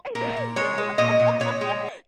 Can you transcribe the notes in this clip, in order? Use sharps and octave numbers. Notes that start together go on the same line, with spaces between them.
A#2 A#4
A#2
G#3 C#5
G#3
A#2 D#5
A#2
A#2 C#5
G#3